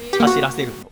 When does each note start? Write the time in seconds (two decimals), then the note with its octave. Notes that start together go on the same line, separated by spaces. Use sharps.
0.13 G4
0.20 A#3
0.27 F#4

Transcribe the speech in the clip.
走らせるのは。